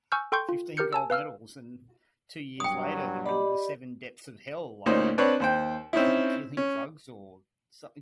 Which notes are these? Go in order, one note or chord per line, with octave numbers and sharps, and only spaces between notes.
G#5 C#6 E6 F6 G6
A4 G5 C6 C#6 G6
F4
G4 A#4 F6 G6 C#7
G#5 A5 E6
B4 F5 E6 F6
G2 F#3 G5 D#6
G4 D5 D#5 B5
D2 A#2 C#4 D#4 C5
C4 D4 B4 C#5
D#2 C5 G5
C4 C#4 D#4 E4
C#4